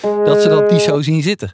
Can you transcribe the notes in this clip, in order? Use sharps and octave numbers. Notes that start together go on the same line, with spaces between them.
G#3